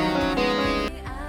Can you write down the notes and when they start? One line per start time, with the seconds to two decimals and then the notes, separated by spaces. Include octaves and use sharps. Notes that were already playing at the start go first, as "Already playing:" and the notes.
Already playing: D#3 F3 F#3 D#4 F4
0.15 C#4
0.37 G#3 B3
0.58 C#4